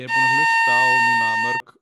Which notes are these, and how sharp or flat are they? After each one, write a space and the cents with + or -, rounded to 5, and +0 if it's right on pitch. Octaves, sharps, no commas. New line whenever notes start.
A#5 -35